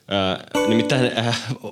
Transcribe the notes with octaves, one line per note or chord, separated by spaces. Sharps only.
D4 B4 C#6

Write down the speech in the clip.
Nimittäin äh,